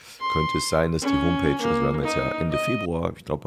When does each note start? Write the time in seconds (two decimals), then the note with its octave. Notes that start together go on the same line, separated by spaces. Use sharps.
0.20 C6
1.01 C#4
1.61 A#3
2.04 D#4
2.50 D#5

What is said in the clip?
könnte es sein, dass die Homepage, also wir haben jetzt ja Ende Februar, ich glaube